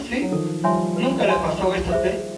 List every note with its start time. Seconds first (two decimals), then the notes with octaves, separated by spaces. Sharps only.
0.22 F#3
0.32 D#3 F3 A4
0.64 F3 G3 C#5 E5 G#5 C6
0.96 B4
1.28 D#5 G#5 C6
1.61 E4
1.92 G#4 C5 E5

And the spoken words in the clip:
¿Sí? ¿Nunca le ha pasado esto a usted?